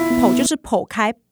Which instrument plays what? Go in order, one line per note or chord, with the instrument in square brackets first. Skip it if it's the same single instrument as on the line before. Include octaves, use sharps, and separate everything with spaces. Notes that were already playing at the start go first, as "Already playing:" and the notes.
Already playing: [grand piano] E4 F4
[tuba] B3